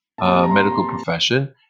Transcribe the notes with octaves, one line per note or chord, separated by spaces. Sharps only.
A#2 G3 C4 A5
A#5
C6
A#5
C6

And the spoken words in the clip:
uh, medical profession,